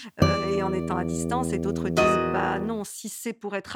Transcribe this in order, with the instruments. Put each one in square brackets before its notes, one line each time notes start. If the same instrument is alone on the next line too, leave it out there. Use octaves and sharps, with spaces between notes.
[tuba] E2 [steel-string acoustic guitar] D5
[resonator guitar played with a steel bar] A#2 F#4 D#5